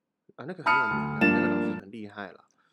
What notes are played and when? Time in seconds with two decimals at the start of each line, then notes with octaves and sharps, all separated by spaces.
0.66 A5 B5 D#6 F6 C#7
0.90 D2
1.21 G2 F3 A#3 D4 A6 E7